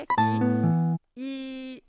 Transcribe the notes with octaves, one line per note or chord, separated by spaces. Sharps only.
B5
A2 A5
B3
E3